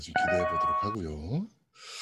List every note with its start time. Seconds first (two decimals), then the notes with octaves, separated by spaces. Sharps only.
0.16 F#5
0.28 D#5
0.40 C#6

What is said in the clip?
지금 기대해 보도록 하고요.